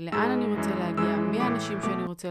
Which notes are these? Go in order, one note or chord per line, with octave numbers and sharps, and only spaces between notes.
G#2 G#3 E6
F#2 E3 G#3
F#2 E3 G#3 E6
A2 E3 A3 D6
B2 A3 D6